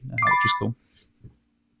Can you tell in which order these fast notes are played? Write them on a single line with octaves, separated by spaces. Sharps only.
C7 D6 A6 B5